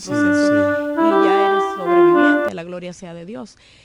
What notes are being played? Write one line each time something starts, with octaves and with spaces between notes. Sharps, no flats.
D4
E4
G4
F4
D4